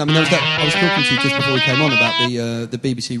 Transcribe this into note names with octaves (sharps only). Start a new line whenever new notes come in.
D#3
C#3
D#3
E3
G3
B3
C#4
C#4
D#4
C#4
D#4
E4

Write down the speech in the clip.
I mean, there was that. I was talking to you just before we came on about the uh, the BBC